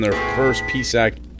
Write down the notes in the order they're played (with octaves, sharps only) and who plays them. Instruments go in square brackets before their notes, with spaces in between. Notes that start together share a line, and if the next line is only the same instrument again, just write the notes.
[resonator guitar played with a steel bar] A2 C5 [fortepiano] B3 G#4 A4 [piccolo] B6